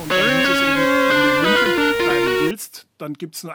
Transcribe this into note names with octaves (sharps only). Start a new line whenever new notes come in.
F#3 C#5
C4
C#4
C5
D4
D#4 B4
F4
F4
D4 A#4
F4
F4
F#4